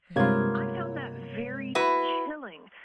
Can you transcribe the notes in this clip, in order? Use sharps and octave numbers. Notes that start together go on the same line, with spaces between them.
G2 C3 G#3 A#3 B3 F4 C#5 G#6
E4 F#4 B4